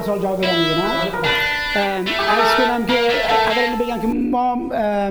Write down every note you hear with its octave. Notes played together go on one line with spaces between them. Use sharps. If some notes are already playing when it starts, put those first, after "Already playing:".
Already playing: A#4
E4
B4
A#4
D4 B4
A3
G4
G#4
A4
A#4
A#3 A#4
A3
A3 A4
A#3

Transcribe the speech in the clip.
سال جواب بدم دیگه نه؟ بله. عرض کنم که اول اینو بگم که ما